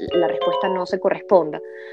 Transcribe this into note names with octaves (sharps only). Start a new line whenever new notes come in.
G#4 C5 E5
C5 F5 C6
B5
A#5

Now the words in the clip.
la respuesta no se corresponda.